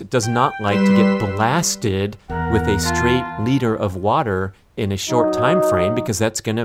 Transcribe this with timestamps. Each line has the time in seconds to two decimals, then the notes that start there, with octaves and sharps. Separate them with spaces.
0.22 G5
0.70 G3 B4 C6 E6 B6 E7
2.30 E2 A#4 F#5
2.85 F4 A5
5.08 F#3 D#4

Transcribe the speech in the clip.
It does not like to get blasted with a straight liter of water in a short time frame because that's going to